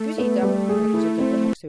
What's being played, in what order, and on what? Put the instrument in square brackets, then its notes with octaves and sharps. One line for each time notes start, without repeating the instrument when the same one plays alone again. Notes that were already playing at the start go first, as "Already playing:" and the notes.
Already playing: [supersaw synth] A3
[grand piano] B3
G3
G#4
E4
C4